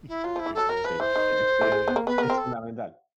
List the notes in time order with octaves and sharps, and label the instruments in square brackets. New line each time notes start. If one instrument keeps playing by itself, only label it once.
[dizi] E4
[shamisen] F#3 [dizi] F4
[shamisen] F3
[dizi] E4
[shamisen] E3
[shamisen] F#3 [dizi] A4
[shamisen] F#3 [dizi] A#4
[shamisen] F3 [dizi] B4
[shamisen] E3 [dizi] C5
[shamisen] D#3
E3
G#3
B3
A#3
[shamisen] B3 [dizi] B4
[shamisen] B3
[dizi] A#4
[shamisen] C4
[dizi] A4